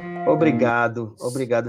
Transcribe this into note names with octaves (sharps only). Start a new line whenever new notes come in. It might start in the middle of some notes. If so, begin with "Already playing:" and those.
Already playing: F3
F5
A#2 D#4